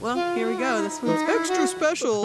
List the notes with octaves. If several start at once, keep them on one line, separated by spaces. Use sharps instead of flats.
F4
F#4
E4
E4
D#4
D#4
E4
F#4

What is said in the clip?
Well, here we go. This one's uh, extra special.